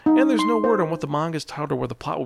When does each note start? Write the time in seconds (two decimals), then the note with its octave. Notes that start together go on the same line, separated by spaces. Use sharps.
0.06 D#4
0.39 C6
0.64 C5